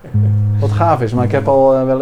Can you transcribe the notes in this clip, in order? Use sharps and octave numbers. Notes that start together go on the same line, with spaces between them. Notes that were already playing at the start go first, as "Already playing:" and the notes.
G#2
G#2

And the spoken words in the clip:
wat gaaf is. Maar ik heb al uh, wel